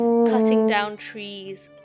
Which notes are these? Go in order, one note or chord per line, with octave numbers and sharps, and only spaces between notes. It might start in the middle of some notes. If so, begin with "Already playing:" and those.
Already playing: A#3
A3